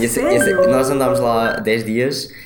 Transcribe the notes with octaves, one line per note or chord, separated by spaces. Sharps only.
D5
G6
C#5
G4
C#5
A#4
G6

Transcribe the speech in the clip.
Esse- esse- nós andámos lá 10 dias